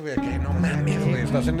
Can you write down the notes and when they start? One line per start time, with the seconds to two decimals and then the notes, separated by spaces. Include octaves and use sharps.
0.17 C#4
0.31 D#2
0.47 F2
0.59 F3
0.71 D3
0.89 G3
1.05 C#3
1.19 D2
1.32 B3
1.44 C#2